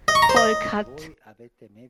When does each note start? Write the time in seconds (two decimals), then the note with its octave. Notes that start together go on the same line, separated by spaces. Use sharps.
0.08 D#5
0.15 C#6
0.22 A#5
0.29 C5
0.36 D#5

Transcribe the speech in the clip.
Volk hat